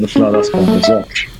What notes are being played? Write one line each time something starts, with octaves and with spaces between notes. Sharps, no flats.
C#4
G#4
F#3
A3
E5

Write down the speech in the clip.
no final das contas, óbvio.